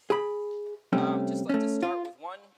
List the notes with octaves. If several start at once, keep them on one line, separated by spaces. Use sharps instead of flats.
G#4 B5
C3 G3 A3 C4 C#4
A3 C#4
F4